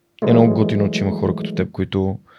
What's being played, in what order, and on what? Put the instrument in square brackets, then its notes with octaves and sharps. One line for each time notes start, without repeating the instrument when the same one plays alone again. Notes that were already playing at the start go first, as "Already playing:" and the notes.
[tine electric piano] E3 F#3 G#3 A3